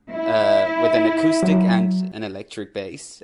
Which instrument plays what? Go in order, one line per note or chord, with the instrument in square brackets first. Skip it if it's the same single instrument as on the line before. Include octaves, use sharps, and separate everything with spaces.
[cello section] E4
[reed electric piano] F#3